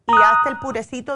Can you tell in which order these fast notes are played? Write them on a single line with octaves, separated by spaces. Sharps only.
A#5 D#6 F#6